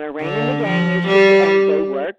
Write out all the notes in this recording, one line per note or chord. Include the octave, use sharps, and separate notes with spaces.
D3
F3
G3